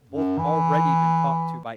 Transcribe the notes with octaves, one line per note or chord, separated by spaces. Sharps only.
F#2
E3